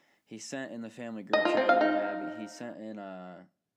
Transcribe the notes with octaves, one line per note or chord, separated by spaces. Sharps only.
D#5
F4
C4
F5
D#4